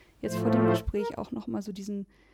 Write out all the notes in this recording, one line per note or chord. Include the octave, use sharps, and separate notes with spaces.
A2 F3 A3 C5
C5
A#4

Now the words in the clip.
jetzt vor dem Gespräch auch noch mal so diesen